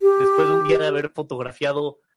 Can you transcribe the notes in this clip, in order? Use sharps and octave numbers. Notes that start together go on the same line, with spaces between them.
G4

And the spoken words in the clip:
después de un día de haber fotografiado